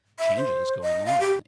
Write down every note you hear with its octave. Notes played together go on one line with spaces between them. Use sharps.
E5
C5
D#5
F5
G4